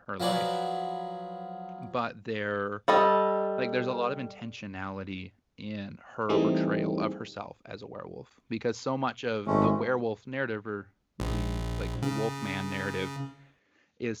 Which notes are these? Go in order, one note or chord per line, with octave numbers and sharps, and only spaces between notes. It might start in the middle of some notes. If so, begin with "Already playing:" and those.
F3 F#3 G#4 B4 D5
G3 A4 D#5
E3 G3 A3 C4 D#4 G#4
G#1 G#3 A3 C#4
A#1
C#3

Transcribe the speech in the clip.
her life. But there like there's a lot of intentionality in her portrayal of herself as a werewolf because so much of the werewolf narrative or the like the Wolfman narrative is